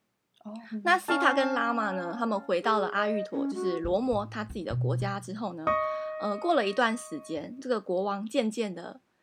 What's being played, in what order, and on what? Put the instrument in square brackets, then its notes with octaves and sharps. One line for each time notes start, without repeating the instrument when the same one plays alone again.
[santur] C#4 F5 A5
[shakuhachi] G#4
D#5
C#4
F#4
[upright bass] D3 G#3
A2
C4 D#4
B2
F3
[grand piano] D#5 C#6 D#6